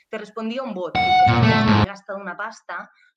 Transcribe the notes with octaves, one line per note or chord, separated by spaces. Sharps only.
F#5
A#2
A3
G#2